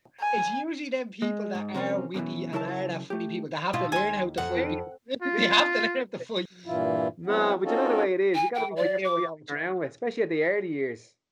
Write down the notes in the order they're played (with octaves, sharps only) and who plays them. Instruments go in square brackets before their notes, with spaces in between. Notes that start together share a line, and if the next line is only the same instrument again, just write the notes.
[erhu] G#5
[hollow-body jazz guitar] G#3
G#2
C3 F3 C4 C#4 A#4
F#2 B2 D3 E3
C#3 F#3 E4 A#4 D#5 A5
A3 G4
[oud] B2 E4 F4
[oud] D#2 [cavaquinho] G#5 C6
[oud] F2 [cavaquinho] F#5
[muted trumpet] F4
[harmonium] G2 A#2 E3 E4 F4
F#3 B3 C4 E4 F#5
C4 C#4 D#4 F4 F#4 A4
[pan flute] G#5
G5
D5
D6